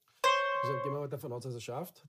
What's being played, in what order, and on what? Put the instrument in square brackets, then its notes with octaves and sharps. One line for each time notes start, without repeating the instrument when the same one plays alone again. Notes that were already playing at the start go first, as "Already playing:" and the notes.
[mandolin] C5 [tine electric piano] C#5 C6 C#6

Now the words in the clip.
Also gehen wir mal davon aus, dass er schafft.